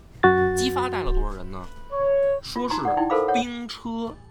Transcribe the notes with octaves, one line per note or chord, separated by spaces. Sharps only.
F#2 F#4 A6
C#5
F4
D#4 F#4 A#5 C6
D5 F#5
D#4 E4 G5
A4 A#4 C5 F5 B5 D6
C#5 F#5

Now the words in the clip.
姬发带了多少人呢？说是兵车